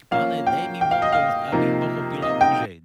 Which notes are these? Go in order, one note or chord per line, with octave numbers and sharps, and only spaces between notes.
F3 A#3 C#4 F5
G5
G5
F5
D#5
F5
C3 F3 A#3 D#4
D#5
G5